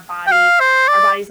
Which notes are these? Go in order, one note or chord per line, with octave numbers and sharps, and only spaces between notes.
G5
F5
C5
D5